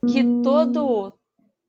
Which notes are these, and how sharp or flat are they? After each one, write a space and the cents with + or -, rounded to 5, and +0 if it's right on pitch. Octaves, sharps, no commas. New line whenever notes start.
B3 -45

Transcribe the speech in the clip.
que todo